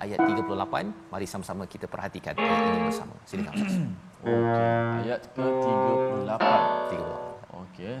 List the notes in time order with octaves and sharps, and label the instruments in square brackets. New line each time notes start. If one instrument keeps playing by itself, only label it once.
[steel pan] E4 F#5
[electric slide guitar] A3 G#4 C#5 [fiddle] A#3
[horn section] A#2
C3
[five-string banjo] F#3 G#3 A3 B3 D4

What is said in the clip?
ayat 38 mari sama-sama kita perhatikan ayat ini bersama. Silakan okey ayat ke-38 38 okey